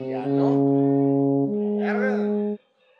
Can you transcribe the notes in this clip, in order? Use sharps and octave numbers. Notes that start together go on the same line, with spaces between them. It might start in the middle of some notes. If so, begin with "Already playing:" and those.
Already playing: C3
C#3
G#3